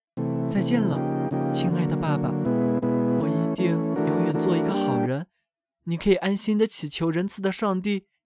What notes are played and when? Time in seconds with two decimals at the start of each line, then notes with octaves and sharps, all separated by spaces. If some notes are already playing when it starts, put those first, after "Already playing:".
0.17 C3 E3 A3
0.55 C3 E3 A3
0.92 C#3 F3 A#3 D#4 G4
1.31 C#3 F3 A#3 D#4 G4
1.68 D3 F#3 A#3
2.06 D3 F#3 A#3
2.45 B2 G#3 B3 E4
2.82 B2 G#3 B3 E4
3.20 E3 A3 C#4
3.58 E3 A3 C#4
3.96 E3 A3 D4 F#4 A#4
4.34 E3 A3 D4 F#4 A#4
4.72 G3 A#3 D4 G4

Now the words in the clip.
：“再见了，亲爱的爸爸，我一定永远做一个好人。你可以安心的祈求仁慈的上帝